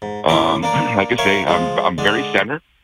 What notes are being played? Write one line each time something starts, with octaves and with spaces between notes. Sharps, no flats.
G#2
A2 C#4 E4 A#5 C6 D6
A#3 D4 A#4
A#4 C#5 E5 F5 G#5
F3 G#3 F4
D3 G#3 D4